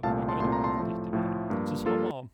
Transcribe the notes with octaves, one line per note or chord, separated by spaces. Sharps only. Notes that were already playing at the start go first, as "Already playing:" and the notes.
C2 A#2 A3 C4 F5 A5
A5 C6
C2 A#2 A3 C4 C6
A#5
A5 C6
A2 F3 A3
A2 F3 A3
G2 F3 A#3
F3 A#3 F4 A4